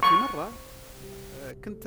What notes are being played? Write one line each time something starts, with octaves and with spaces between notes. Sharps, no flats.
C#6